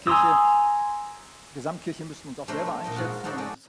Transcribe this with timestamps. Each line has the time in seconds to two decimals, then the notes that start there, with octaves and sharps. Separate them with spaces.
0.07 G#5 A#5 C6 D#6 E6
2.48 A3 D4 A#4 C5 E5
2.65 A3
2.84 A#2 D#5 G5
2.96 G#2 F4 F#4
3.24 D#4 F#4 A4 C5 D5 E5
3.38 G#3 A3 D5